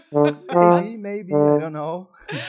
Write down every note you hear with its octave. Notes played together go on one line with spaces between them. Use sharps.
D3
F3
D3